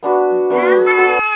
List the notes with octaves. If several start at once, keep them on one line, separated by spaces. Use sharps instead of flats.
B3 D4 F#4 B4
B3 D4 F#4 B4
B3 F#4 A4